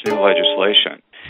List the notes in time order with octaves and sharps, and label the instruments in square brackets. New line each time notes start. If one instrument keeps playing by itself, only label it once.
[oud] D4 G#4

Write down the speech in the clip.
new legislation